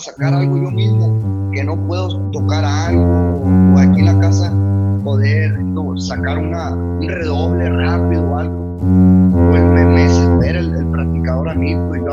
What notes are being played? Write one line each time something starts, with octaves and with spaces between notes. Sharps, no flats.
C#3
A2
G2
G2
F2
F#2
G2
G2
G#2
F#2
F2
F2
F2
F#2
F2
E2
F2